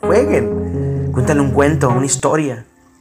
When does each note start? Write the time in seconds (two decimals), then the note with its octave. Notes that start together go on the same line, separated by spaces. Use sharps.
0.03 F2 G#3 G#4
0.27 G#3
0.51 F2
0.74 C#3
0.96 F2
1.20 G#3
1.43 F2
1.67 C#3
1.89 C3 F#3 F#4